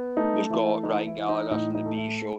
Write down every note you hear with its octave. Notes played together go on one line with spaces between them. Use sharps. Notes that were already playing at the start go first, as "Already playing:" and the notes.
Already playing: B3
A3 D#4
E3 E4
E3 D#4
E4
E3
D#4
A2 D#4
D#4
A3
E4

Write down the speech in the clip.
We've got Ryan Gallagher from the B Show.